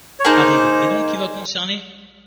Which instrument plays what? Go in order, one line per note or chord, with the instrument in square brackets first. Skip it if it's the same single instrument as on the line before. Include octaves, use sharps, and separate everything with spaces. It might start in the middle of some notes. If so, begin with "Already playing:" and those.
[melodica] C#5
[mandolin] A#3 D#4 G#4 [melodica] C5